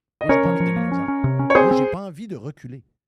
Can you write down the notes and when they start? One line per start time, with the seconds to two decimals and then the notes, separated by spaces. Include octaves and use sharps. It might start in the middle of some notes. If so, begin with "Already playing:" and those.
0.21 D#5
0.29 C#4 A#4 C#5
0.45 F3
0.60 F3
0.76 A#3
0.92 C#4
1.08 C#4
1.24 C3
1.39 C#4
1.50 C#5
1.55 C4 G#4 C5
1.71 C4